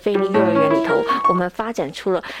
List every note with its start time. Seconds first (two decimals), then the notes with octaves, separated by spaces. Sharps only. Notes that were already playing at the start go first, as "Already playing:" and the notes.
0.15 G3
0.34 A2
0.55 C#4
0.70 E4
0.89 A#4
1.09 C#6
1.24 C#6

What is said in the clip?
菲尼幼儿园里头，我们发展出了